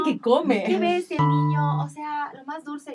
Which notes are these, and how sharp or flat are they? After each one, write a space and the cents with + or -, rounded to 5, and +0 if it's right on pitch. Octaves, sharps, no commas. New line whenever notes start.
D3 +35 B5 +0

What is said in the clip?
¿qué come? ¿Qué ves el niño? O sea, lo más dulce.